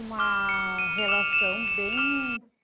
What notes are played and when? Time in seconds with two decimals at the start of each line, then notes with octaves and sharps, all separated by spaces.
0.19 D6 F6
0.49 C#7
0.79 D#7
0.98 F7
1.08 D6 F6 E7
1.33 E7
1.39 F7
1.68 E7
1.93 F7
1.97 D6 F6 E7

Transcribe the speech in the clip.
uma relação bem